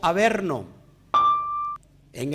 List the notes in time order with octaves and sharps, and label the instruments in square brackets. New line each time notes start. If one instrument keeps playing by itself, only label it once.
[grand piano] D6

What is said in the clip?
averno. En